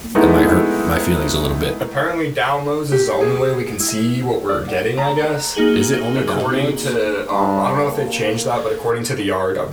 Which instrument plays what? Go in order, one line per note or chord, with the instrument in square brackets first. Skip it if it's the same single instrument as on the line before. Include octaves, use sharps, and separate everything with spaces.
[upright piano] G#3 A3 B3 D#4 E4
[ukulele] G4
G#4
E4
D5
F#5
A#5
B4
[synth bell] A#3 D#4 F#4 G#4 F#7 G7
[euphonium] G2
A#3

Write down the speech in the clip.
that might hurt my feelings a little bit. Apparently, downloads is the only way we can see what we're getting. I guess. Is it only According downloads? to, um, I don't know if they've changed that, but according to the Yard, I've